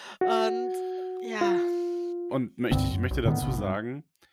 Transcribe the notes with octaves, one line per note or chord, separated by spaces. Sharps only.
F#4
F4
C2 G2 D3 C4
F#2
B1
A2 D3 D#3 B3
G#1 C#2 B2
G2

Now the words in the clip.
Und ja. Und möchte ich möchte dazu sagen,